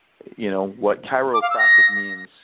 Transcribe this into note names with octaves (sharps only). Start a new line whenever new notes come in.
D6
F5
E6
A#6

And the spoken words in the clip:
you know what chiropractic means,